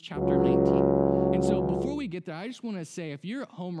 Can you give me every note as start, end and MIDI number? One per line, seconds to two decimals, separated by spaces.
0.14 2.08 37
0.14 2.08 54